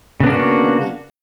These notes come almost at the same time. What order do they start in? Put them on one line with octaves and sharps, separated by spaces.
C#3 B3 D4 A#3 F#4